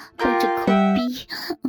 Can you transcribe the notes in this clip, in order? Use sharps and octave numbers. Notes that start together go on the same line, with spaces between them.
F4 G4 A#4 G6
G3 E5 F#5 G5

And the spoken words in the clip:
帮着抠逼，